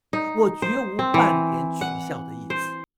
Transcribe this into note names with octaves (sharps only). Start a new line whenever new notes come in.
D#4
C5
C4
E3
F#5
C5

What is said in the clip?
我绝无半点取笑的意思。